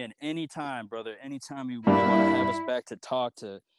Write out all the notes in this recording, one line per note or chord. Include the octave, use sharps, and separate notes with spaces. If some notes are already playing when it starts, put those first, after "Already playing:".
G2 A#3 D4 E4 G4 B5